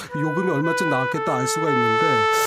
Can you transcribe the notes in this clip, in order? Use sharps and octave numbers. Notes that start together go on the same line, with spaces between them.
B4
B4
A4
A4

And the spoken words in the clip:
요금이 얼마쯤 나왔겠다 알 수가 있는데